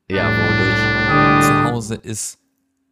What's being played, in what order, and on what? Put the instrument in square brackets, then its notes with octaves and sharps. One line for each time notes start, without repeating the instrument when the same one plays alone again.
[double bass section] C2 A2 [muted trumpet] D4
[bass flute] D3 [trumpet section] G#3 G4 D#6